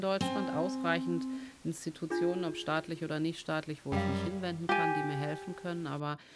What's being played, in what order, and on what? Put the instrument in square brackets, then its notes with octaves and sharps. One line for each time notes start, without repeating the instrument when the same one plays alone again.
[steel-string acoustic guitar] C4 G#5
[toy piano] D4 F4 G#4
[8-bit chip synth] F#2 G3 [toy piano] F5 G5
[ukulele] G4 G#5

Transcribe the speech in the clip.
Deutschland ausreichend Institutionen, ob staatlich oder nicht staatlich, wo ich mich hinwenden kann, die mir helfen können. Aber